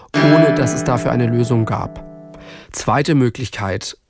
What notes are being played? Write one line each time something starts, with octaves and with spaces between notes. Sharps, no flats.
D3 E3 G3